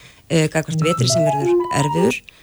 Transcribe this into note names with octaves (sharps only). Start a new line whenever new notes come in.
D#3
E6
B2
E5
G#5
F4
B5
A#5
G4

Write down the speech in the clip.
uh, gagvart vetri sem verður erfiður,